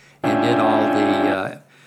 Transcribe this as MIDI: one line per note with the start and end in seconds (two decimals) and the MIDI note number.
0.24 1.34 61
0.24 1.34 62
0.24 1.34 65
0.24 1.34 76
0.24 1.34 79
0.24 1.34 80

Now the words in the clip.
and did all the uh,